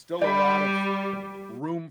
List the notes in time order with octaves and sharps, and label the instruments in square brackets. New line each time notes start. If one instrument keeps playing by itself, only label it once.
[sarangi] G3 [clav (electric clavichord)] D5 [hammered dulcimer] G5 B5